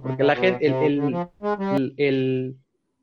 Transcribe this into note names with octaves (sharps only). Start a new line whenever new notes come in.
C3
C3
B2
C3
D3
F3
G#3
G3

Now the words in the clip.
Porque la gente, el, el, el, el